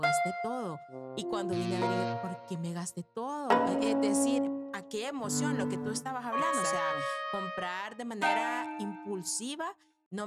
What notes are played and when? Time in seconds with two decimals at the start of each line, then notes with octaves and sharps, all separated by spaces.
0.03 F5
0.91 C3
1.22 F4
1.52 A#2
1.81 A#4 C#5 F5
3.50 A2 A#3 C#4 D#4 B4
5.22 D3 B3
6.32 C#5 D#5 A5 C#6
8.22 D#4 F5 G5 A5